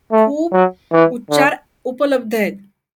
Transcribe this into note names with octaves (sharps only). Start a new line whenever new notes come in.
A3
F#3
E3
D3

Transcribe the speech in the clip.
खूप उच्चार उपलब्ध आहेत.